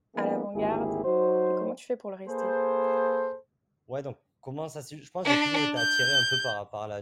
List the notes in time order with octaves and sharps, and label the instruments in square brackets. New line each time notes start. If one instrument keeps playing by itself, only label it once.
[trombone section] F3 A#3 B3 C#4 D#4 G#4
G#1 D2 A#3 E4 G4 G#4
F#3 D#4 F#4 C5
[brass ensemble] A#3 G#4 A4 B4 C5
[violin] D4
G6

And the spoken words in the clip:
à l'avant-garde et comment tu fais pour le rester? Ouais, donc comment ça Je pense que j'ai toujours été attiré un peu par, la